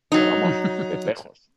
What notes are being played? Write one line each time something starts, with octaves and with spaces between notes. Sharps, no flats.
F#3 D#4